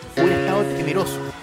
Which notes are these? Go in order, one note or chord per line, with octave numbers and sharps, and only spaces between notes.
C#3 F4 D5